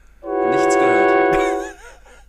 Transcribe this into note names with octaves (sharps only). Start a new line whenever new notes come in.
E4 F4 G4 B4 C#5 F#5